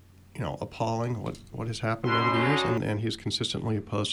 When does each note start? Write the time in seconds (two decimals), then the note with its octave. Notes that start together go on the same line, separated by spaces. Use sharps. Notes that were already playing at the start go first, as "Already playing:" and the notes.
2.05 B2 C#4 F#4 C6
2.33 D3 F#3 D#4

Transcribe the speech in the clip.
you know appalling what, what has happened over the years, and, and he's consistently opposed